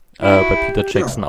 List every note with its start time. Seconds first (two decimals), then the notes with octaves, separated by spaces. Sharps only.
0.21 D4 E4
0.38 F#4
0.53 G4